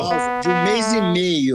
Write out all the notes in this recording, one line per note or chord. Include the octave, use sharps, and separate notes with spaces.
B3
B3
A3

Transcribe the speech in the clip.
pausa de um mês e meio.